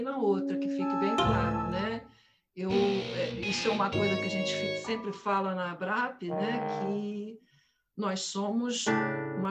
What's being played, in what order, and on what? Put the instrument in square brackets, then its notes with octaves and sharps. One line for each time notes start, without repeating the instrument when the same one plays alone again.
[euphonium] C#4
[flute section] G#5 A5 E6
[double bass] C#2 A2 [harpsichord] F4
[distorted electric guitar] B1 [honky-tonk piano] A#3 B3
[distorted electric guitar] F3 G#4
[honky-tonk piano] G#1 F#3 G#3 [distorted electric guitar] C#5
[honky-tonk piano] B5 D6
[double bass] D3 G#3 [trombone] D#3
[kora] A2 C#3 D4